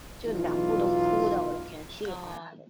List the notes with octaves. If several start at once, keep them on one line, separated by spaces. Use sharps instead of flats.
B1 E3 D#4 F4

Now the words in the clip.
就两部都哭的，我的天，稀里哗啦的。